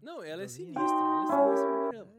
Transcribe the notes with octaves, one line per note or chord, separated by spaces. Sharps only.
D#4 F#4 G5 C6
C#4 E4
G4 A#4